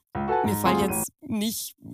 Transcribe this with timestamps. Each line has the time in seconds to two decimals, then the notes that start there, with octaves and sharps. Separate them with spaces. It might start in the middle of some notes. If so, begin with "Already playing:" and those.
0.15 C#2
0.28 F#4 A4 B4 G#5 A5
0.45 G#2
0.65 D2 C4 F4 G#4 G#5 C6
0.88 A1 D#7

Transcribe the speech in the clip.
mir fällt jetzt nicht,